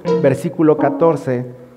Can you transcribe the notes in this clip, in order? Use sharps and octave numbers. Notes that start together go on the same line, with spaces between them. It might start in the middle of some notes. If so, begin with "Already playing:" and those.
F3 E4 A#4
C#4 D#4